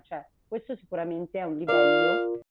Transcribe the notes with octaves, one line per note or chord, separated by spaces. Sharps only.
F4 A#4 D5 F5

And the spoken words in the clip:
Cioè, questo sicuramente è un livello